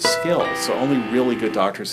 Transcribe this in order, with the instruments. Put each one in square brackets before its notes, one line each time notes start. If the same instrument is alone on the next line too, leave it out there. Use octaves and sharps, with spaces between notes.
[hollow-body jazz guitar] B4 [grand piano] E5
[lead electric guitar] E4 G4 [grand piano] D6 A#6